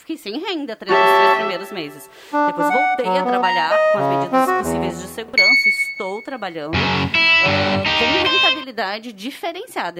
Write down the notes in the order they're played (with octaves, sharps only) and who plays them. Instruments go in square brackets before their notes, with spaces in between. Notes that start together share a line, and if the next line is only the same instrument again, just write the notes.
[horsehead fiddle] G4 E5 [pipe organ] C#5 A5
[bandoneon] D4
D4
F#5
F#3
B3
A#5
D#5
C#3
C4
F#4
E2
[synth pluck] C#7
[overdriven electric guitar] F#2 C#3
E4
G2 D3
D#4 G4
C5